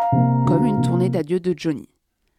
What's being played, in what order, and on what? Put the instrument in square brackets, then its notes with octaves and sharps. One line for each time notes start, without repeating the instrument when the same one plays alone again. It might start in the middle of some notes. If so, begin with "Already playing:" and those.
Already playing: [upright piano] F5 A#5
C3 A#3
D2
C3 A#3